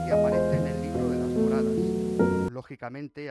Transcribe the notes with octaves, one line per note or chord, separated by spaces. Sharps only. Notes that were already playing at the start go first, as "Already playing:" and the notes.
Already playing: E2 F5
G#3 D#5
C5
E2
B2
A3
F#3
F#2 A#4